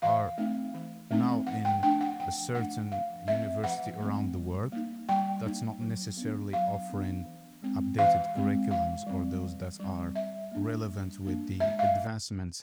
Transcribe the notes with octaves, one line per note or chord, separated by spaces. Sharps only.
E3 F5
A3 C4 D#4
E3
A3 C4 D#4
F3 F#5
G5
A3 D4 G5
F#5
F3 G5
A3 D4 F#5
F3 F5
A3 C4 E5
F3 F#5
A3 C4
G3
A#3 D#4
G3 G5
A#3 D#4
F#3
B3 D4
F#3 F5
B3 D4
E3
G#3 C4
E3 F5
G#3 C4
E3 F5
G3 C4
E3
G3 C4
G3 E5
A#3 D4
G3
A#3 D4
G#3 E5
F5